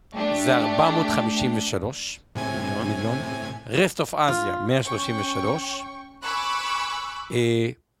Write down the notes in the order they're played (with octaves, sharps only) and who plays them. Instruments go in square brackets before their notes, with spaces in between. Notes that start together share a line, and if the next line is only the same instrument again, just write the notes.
[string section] A3 D4 G4
[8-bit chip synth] A2 C3 G#5
[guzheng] F4
[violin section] C#4 G5 C#6
G#5 B5 C#6 D6 E6 F#6